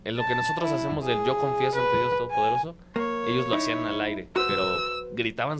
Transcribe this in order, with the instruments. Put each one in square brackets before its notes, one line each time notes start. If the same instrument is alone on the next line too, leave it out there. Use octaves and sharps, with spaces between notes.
[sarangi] A5
E4
G#4
B4
G#5
[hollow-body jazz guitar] A#3 [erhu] C#5
[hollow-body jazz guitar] D#4 E4
[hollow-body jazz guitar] F#4 B4 C5 [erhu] E6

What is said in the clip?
en lo que nosotros hacemos del yo confieso ante Dios Todopoderoso, ellos lo hacían al aire, pero gritaban